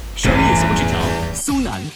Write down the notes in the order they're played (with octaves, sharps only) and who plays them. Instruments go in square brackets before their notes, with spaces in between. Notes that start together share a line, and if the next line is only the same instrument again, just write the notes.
[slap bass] A1 G2 E3 [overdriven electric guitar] E2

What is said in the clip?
商业小纸条苏南